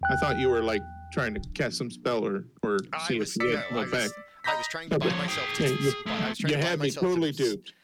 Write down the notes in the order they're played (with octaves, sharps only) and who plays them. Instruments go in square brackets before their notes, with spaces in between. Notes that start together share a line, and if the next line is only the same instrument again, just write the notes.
[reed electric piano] E2 G5 F#6
[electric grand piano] D5 E6 B6 C#7
D#5 A#5 B5 G6 A#6 B6
[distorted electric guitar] F3 C#5
G#4 G5
A3 G#4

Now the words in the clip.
I thought you were like trying to cast some spell or or I see was if you no, had I no was. I was trying to buy myself to. Yeah, you- buy- I was trying You to buy had me myself totally to, duped.